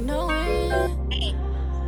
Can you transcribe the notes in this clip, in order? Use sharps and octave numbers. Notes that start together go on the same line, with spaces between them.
C5
C#6 D#6 G6 C#7 F7
G#4 B4 D5 D#7
F#4 B4 C#5 E5 G5 G6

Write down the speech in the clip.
know it.